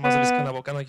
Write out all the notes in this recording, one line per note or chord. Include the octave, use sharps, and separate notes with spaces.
B3